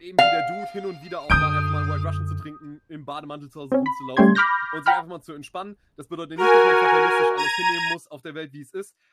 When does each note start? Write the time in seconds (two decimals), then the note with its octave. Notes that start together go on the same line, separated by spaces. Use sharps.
0.19 F5
1.30 F#2 D3 D#6 G6 D7
3.72 C4 C#4
3.86 B5
4.17 G3 A3 C#4 G4 C6 G#6
4.35 B5 D6 F6 G6 A#6
4.86 F#5 G5 A#5 B5 F6
6.38 F#4 A#4 G#5
7.37 A#5 G#6 D#7